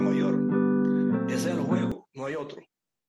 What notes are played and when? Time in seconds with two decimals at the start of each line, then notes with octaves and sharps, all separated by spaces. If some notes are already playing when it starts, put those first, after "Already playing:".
Already playing: D3 G3 B3
0.49 D3 G3 B3
1.10 A#2 F#3 A3 C4
1.71 A#2 F#3 A3 C4